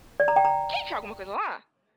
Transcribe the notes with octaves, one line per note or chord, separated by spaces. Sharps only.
D5
A#5
G5
A#5